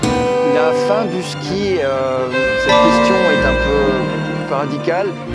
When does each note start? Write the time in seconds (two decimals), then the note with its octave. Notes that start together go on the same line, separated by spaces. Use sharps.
0.03 B3
2.32 C5
2.69 B2 D3 A#3 D5 A5 B5 D6 B6
3.24 D#3 G3 A3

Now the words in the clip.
La fin du ski, euh, cette question est un peu radicale.